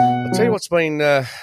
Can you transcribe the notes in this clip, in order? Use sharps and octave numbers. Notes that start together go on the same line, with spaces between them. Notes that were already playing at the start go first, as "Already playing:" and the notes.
Already playing: B2 F#5
F#3